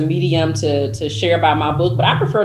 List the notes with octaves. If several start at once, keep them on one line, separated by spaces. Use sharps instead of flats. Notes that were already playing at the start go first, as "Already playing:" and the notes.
Already playing: C#3
G#2
G#2
G#2
C#3
A#2
D#3
C#3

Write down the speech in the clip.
medium to to share about my book, but I prefer